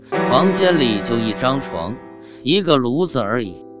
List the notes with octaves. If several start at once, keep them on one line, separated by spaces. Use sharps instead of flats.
E3 F#3 G3 F#4 G4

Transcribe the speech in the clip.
房间里就一张床，一个炉子而已。